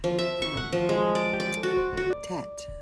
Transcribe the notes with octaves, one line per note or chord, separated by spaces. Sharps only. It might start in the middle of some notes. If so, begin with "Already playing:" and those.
F3
E5
C#6
F#5
F3
G#3
D5
D5
F#4
F#4